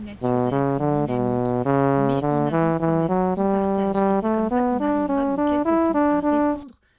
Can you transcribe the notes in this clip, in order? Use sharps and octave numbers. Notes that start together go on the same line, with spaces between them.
B2
C#3
D3
B2
C#3
D3
E3
E3
F#3
G3
G3
A3
B3
D4
C#4
D4
E4
D4
D4